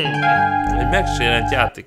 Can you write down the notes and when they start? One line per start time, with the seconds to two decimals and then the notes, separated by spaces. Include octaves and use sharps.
0.04 D3 G#5
0.14 G5
0.22 F5 G#5
0.36 G2
0.66 G1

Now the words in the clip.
egy meg se jelent játék.